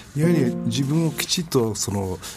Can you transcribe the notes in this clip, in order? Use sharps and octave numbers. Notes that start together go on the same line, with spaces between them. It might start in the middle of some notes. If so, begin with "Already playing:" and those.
F3 A#3 F4 C5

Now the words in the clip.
やはり自分をきちっと、その、